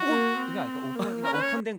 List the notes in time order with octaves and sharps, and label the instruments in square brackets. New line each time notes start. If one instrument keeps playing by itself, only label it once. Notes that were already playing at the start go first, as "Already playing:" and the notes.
Already playing: [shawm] F#4
[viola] A#3
C4
A#3
[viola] C#4 [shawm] A#4
[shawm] B4
C#5